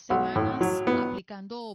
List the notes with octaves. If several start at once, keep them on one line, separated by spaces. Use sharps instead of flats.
B1
A2
F#3
B3